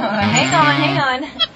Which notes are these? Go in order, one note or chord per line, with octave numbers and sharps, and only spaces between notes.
G#2
D#3
C3
D3
C#3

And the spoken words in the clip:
hang on, hang on.